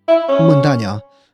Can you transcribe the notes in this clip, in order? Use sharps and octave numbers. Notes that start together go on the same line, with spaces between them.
E4
C#4